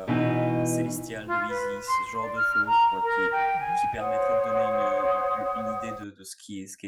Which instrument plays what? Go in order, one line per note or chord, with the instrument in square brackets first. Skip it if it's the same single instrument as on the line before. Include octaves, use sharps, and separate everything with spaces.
[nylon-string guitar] B2 E3 D#4
[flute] F4
B4
C6
D5
F6
A#5
A#4
G5
G#5
[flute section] C5 C#5 F#5 D#6